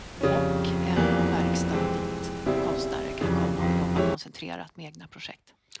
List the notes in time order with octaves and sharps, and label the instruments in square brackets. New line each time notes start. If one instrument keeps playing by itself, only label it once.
[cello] F2 [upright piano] C#3 G3 C#4
[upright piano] E2 E3 G3 A#3
C3 E3 G#3 C4
E2 C#3 G3 C4 E4
[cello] F2 [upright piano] C#3 E3 G3
[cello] F2
[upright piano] E3 G#3 E4 G4 C#5